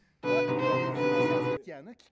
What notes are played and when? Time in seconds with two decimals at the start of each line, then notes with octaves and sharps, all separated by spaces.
0.23 B2 D3 B4
0.48 G#2 C3
0.60 C5
0.71 G#2 C3
0.96 D3 B4
1.03 C3
1.11 B2
1.19 G#2 C3
1.32 B2